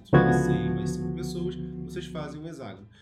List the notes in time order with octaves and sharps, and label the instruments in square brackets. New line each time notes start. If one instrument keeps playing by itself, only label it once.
[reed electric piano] C#2 D3 F3 B3 F#4 G#6